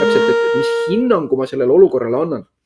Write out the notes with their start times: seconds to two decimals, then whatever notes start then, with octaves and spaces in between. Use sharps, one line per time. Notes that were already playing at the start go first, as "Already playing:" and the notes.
Already playing: A#4